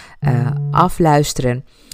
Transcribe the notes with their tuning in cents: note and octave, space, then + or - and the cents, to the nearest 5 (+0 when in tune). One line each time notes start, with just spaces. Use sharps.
D3 -35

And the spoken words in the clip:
uh, afluisteren.